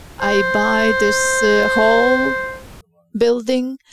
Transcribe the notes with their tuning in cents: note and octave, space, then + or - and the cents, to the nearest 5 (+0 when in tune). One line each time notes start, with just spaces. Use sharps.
C5 +0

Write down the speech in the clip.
I buy this uh, whole building.